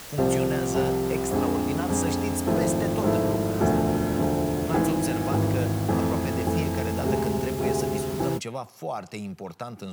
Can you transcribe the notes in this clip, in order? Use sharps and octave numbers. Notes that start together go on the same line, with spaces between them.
C2 C3 F3
C2 C3 F3
F2 D3 G#3
F2 D3 G#3
G#1 G#2 F3 A3 E4
G#1 G#2 F3 A3 E4
E1 D2 D3 F3 A3
E1 D2 D3 F3 A3
G#1 G#2 E3
G#1 G#2 E3
F2 E3 A3
F2 E3 A3
D2 C3 G#3
D2 C3 G#3
C3 E3